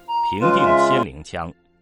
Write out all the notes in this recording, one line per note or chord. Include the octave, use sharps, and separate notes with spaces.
A#5
C#3 G#3 F4 B4
E5